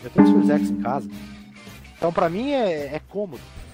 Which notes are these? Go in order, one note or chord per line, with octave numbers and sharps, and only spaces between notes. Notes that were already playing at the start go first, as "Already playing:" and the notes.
G3 G#3 D4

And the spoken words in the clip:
Eu tenho um Series X em casa. Então, para mim é, é cômodo.